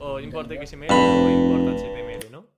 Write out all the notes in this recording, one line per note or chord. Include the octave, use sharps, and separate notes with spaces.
F1 G2 B5